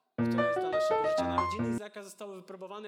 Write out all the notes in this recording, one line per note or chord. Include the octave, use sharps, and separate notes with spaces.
A#2
D5
F#4
D#5
A4
D#5
F2
C6
A#2